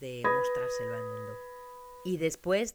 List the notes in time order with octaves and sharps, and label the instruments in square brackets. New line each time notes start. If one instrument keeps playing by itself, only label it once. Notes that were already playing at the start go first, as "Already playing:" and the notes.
[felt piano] B4 B5 D#6 G#6 A#6